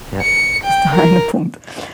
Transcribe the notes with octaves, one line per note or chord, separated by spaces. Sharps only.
C#7
G5
A#4